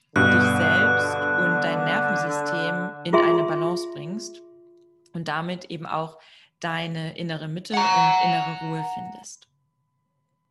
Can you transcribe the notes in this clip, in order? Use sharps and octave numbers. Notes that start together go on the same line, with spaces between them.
G2 B2 D3 F#6
F4 G#4 E5 C6
F#5 A#5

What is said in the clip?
dich selbst und dein Nervensystem in eine Balance bringst und damit eben auch deine innere Mitte und innere Ruhe findest.